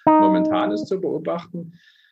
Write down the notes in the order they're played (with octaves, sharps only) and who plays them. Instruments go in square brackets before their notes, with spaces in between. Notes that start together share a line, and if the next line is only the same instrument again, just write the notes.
[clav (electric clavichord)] D#4